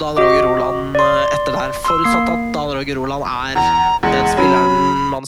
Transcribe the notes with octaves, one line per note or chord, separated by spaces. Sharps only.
F#4 D#5 D6
D5 C6
C6 E6
A#3 C7
E2 A#5
E2 G#3 F#5
F#3 C#4 B5